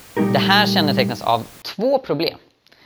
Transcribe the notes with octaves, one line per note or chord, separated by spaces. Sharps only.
A#2 G3 A3 D#4 G4 A#4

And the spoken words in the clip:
det här kännetecknas av två problem.